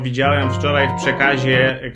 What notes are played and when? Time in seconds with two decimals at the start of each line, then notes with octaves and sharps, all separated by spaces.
0.22 G2 F3
0.42 F4 A#4 D#5 G5 C6
0.78 F5 F#5 A#5 B5
1.02 F4 G4 C#5 D5 G5 B5
1.22 G#3 C4 D4 D#4 G4
1.52 D#1 F#3 D#5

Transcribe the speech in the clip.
widziałem wczoraj w przekazie,